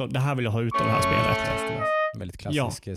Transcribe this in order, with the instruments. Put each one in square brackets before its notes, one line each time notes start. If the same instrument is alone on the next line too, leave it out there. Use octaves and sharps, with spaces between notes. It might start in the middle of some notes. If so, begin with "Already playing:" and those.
[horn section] A3 C#4 [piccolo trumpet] C#6
[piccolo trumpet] D#5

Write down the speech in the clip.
av det här vill jag ha ut av det här Det spelet. mitt Last of Us. En väldigt klassisk ja.